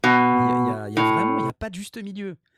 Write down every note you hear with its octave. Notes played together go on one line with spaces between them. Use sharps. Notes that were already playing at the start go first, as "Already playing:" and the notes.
B2
A2